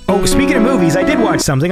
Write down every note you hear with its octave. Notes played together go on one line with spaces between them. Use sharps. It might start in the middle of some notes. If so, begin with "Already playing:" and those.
F#3
C#4
E4
F#4
E4
D#4
E4